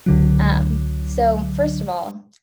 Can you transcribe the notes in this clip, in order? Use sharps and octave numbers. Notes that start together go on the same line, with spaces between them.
C#2 D3 F#3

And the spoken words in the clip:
Um, so, first of all,